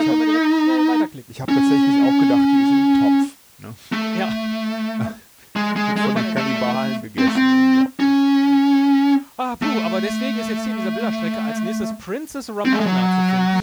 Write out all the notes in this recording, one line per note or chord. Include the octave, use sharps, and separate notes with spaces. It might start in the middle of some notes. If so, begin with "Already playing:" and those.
Already playing: D#4
C#4
A3
G#3
G#3
G#3
A3
A3
C4
A3
C4
C#4
A3
C4
A3
G#3
F#3